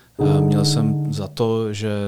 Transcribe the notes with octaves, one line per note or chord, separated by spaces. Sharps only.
D3 D#4 G#4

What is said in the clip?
Uh, měl jsem za to, že